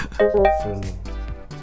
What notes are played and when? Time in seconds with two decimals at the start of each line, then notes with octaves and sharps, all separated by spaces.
0.20 G#3 C5 D#5
0.34 G#3
0.38 G3
0.45 D#5 G5